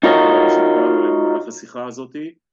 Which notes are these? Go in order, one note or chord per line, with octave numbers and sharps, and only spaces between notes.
D#4 F4 F#4 A#4 C#5 D#5